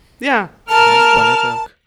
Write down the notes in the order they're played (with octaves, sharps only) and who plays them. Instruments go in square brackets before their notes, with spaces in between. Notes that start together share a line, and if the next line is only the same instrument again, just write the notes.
[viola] A#4 [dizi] A5 [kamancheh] F6